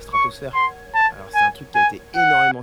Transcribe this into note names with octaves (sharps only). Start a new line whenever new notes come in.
C#6
C6
A5
G#5
G#5
F#5